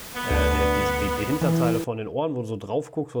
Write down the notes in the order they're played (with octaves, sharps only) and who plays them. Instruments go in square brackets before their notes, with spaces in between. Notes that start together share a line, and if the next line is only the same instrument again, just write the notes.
[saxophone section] B3
[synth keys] D2 D4
E3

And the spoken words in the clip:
äh, äh, die, die, die Hinterteile von den Ohren, wo du so drauf guckst, wo